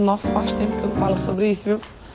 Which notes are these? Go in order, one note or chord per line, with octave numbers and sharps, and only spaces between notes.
D2 D3 G3 A#3 D5
C5
A4
D2 C3 F#3 D#4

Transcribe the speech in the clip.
Nossa, faz tempo que eu não falo sobre isso, viu?